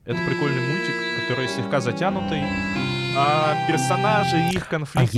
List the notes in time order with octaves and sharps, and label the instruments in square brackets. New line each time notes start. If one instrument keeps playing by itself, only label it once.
[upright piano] F3 [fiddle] E4
[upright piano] A#3
A#3
A#3
[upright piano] G3 [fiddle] C#4
[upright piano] E3 [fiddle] C#4
[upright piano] G2 [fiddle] C4
[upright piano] C#4 [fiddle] E4
[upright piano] C3 [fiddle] F4
[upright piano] E3
[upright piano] E3 [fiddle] G4
[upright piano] C3
F2